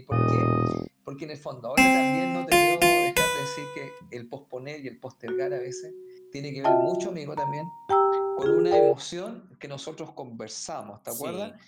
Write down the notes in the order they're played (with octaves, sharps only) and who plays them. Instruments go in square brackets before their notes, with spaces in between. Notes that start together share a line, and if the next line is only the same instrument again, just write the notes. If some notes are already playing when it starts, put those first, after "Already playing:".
[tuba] E1 [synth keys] A#2 [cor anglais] D#5
[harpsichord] C4
F4
F4
B4
[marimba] F#4
F4 F#4 D#5 E5 G5 A5
A#5
G4 G5 A#5 E6
F4 G#4
G#4 A#4 D5 G5